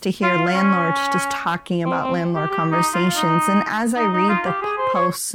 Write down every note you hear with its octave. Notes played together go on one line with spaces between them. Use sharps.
F4
C#4
C4
C4
G4
G4
D#4
F4
D#4
D#4
D#4
F4
G4
G#4
C5
C#5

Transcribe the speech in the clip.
to hear landlords just talking about landlord conversations. And as I read the p- posts